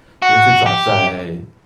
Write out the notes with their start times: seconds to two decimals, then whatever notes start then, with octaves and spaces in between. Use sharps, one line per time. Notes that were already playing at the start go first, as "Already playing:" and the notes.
0.22 F#4
0.66 G4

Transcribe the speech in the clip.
因为最早在